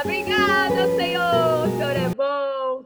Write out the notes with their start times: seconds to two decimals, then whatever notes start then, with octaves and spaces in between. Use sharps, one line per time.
0.05 C#4 G#4
0.27 F#4
0.38 C#4
0.47 G#4
0.69 F3 B4
1.01 F4
1.32 B2 A#4
1.64 G#3
1.97 F3